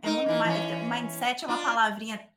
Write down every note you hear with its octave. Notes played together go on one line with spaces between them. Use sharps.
D#4 A#4
E3 A#3
E3 C#4
D4 F4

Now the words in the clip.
é, muito mais. Mindset é uma palavrinha,